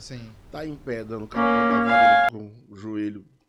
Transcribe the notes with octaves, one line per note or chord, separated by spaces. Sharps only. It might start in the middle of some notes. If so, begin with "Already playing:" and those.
A#3 C#4
F5 G#5